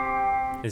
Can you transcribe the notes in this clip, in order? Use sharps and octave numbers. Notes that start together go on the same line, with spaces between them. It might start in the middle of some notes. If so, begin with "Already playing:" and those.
Already playing: C4 G4